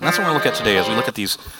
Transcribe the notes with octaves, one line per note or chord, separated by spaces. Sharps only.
F3 D5
G#3 D#5
A#3
G#3
G3 C5
F3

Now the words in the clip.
And that's what we're going to look at today as we look at these,